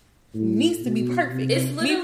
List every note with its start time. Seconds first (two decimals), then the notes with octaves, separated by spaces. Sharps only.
0.34 A2
0.82 B2
1.29 C3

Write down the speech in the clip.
needs to be perfect. It's me